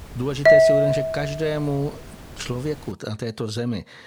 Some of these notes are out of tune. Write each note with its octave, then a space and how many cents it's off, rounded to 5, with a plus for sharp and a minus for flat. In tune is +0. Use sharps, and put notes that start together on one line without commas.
E5 -30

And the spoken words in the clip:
důležité si uvědomit, že každému člověku na této zemi